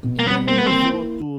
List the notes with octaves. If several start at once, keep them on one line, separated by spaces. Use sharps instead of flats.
B2
A#3
G3 B3
A#3 C4
B3
A#3 C4
E4